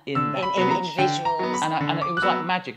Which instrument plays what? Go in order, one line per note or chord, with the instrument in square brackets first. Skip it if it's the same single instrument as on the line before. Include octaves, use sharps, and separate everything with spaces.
[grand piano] D3 E6
B5
F#3 B3
A#5
D3 G5
A#5
F#3 B3
B5
D3
D6
F#6
F#3 B3 E6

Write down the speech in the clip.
In that in, in, in visuals. and I, and it was like magic.